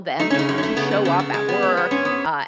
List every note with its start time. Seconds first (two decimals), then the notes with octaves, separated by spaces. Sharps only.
0.20 A3 D#4
0.30 C#4
0.34 C#3 D#4
0.49 F#2
0.58 C#4
0.63 A3
0.77 C#3 B3
0.91 C#3
1.05 C#3
1.19 C#3
1.34 G#3
1.49 B3
1.63 G#3
1.77 B3
1.91 G#2 C#4
2.05 B3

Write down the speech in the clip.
them to show up at work uh,